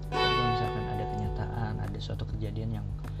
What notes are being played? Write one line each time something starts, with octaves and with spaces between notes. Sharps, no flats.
B3 F#4 A4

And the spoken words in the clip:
tapi kalau misalkan ada kenyataan ada suatu kejadian yang